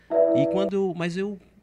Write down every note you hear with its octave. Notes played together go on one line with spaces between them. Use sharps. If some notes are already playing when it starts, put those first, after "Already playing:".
E4 B4 D5 E5